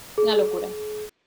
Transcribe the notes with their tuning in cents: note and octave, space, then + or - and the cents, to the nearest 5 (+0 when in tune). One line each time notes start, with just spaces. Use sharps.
G#4 +40